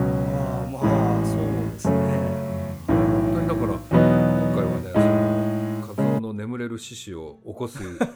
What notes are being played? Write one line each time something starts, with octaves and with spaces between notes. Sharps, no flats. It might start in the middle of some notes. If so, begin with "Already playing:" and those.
Already playing: C#2 B2 F#3 C#4
A1 A2 G#3
F#2 C#3 F#3 A3
B1 A2 E3
E2 B2 F#3 B3 D#4
A2 G#3 D#4
C#3 G#3